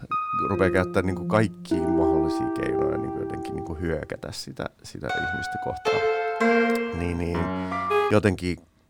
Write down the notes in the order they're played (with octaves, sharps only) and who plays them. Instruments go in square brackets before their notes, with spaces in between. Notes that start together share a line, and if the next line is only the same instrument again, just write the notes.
[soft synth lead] D#6
F3
[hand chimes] E4 [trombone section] G4
[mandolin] F#5
A4 C5 F5
[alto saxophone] A#3 [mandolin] C5
[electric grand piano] F#2
F5 D6 B6
[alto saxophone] G#4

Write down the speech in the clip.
rupeaa käyttämään niin kuin kaikkia mahdollisia keinoja niin kuin jotenkin niin kuin hyökätä sitä, sitä ihmistä kohtaan. Niin, niin jotenkin